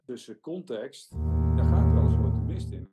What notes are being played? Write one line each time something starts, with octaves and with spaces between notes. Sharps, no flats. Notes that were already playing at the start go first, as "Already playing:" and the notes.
D#2 A2